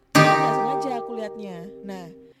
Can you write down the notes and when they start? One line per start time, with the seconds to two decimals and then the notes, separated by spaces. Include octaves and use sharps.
0.15 D#3 D#4 G4